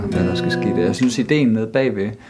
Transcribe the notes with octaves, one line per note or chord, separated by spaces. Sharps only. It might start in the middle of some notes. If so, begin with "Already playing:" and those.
B2 F3 B3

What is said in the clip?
hvad der skal ske der. Jeg synes, ideen nede bagved